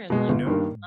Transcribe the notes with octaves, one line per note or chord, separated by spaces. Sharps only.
B2 G#3
G1
G2 D#3 A#3